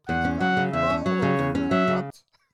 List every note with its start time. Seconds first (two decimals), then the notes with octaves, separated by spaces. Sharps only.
0.08 E2 F#5
0.25 C#4
0.40 F#3 F#5
0.57 C#3
0.73 E2 E5
0.90 C#4
1.06 F#3 C#5
1.22 C#3
1.39 E2
1.55 C#4
1.71 F#3 E5
1.88 C#3